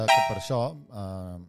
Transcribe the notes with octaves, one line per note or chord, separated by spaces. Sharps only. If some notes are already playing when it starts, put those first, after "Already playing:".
E5 G5 A#5 A#6 D7 D#7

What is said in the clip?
que per això, uh,